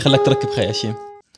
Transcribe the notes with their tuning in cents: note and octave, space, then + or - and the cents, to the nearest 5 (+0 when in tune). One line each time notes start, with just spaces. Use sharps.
G#4 -25